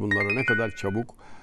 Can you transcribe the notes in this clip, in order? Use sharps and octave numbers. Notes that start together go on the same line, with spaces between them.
A#6
C7
D#7
D7
F#6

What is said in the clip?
bunları ne kadar çabuk